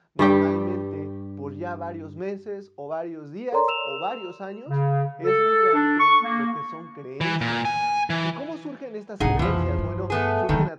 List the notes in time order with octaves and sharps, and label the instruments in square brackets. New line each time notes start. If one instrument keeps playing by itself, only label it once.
[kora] G2 G3 G4 G5
[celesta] A4 A#4 C#5 D5 A#5 C6
E6 E7 F7
[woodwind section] C#3
A4
D4
C#6
A#3
[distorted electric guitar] E3
A#2
G#5
E3
[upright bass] C2 G#2 [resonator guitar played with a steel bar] D#4 G#4 F#5
[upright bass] F2 B2 [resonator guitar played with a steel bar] E3 F3
[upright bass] G2
[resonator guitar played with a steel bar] A3 B3 G#4
[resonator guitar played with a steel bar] E2 D#3 A4 [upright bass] D3 F#3